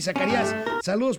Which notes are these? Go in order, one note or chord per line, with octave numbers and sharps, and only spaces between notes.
C#4
G2
A3
A#4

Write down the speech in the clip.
Zacarías, saludos